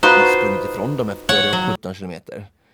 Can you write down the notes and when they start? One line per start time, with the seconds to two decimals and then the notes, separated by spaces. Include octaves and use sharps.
0.03 D#4 F4 F#4 B4 C5
1.29 C#5 F#5
1.53 F#3